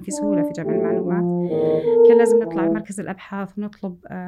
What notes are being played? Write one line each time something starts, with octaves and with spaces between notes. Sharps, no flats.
D4
A#1 D#2 A2 A3 G4
F3
E2 A2 D#3
B3 A4 A#4
E3